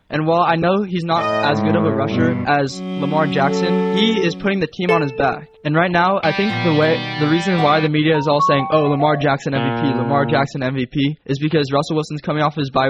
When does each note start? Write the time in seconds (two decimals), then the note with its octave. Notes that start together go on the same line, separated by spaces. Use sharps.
1.18 A2 D#5
1.52 G#2
2.07 G2 B2
2.70 F#3 C#4
3.47 A4
4.89 A4 E7
6.24 D5 G5
6.49 A#2 F3 B3
6.82 B2 D#3
7.58 F4 B4 F#5
8.14 A#5
8.39 C#6
8.59 G5
8.72 D#5
8.86 F#5
9.00 F5
9.15 D5
9.55 A#2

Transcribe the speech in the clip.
And while I know he's not as good of a rusher as Lamar Jackson, he is putting the team on his back. And right now, I think the way the reason why the media is all saying, "Oh, Lamar Jackson MVP, Lamar Jackson MVP," is because Russell Wilson's coming off his bye